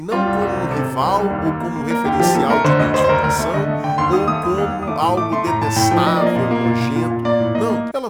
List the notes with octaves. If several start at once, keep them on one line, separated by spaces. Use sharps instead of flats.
G3 F4
C2
C2
C3
C3 A4
C3
C2
G3
D#2
D#2
A#3
A#3
A#3 A#4
D#2 G4
F3 G4
A#3 A4
A3 A#4
D3 C5
D2 D#5
D2 C5
C5
D2 A#4
D2 A#4
A3
D3 D#5
A3
D3 G5
D#2 C6
D#2 D#6
A3 D#6
D#2
D#2
D#2
D#6
A3 D6
A2
A3 D6
A3 C6
A2 A#5
A2 A5
A2 G5
F3 G5
F3 D#5
D5
A#3 D#5
A#2
A#3
A#2
A#2
A#2
A#2
A#3 D5
A2
A#3 D#5
A#3